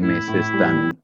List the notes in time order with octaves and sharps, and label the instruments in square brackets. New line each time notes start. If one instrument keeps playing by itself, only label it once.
[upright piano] A2 [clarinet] E4
[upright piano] A2
G3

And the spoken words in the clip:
meses tan,